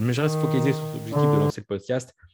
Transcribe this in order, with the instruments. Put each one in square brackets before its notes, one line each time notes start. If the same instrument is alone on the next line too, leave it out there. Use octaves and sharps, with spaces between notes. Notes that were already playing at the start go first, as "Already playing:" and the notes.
[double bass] D#3
D3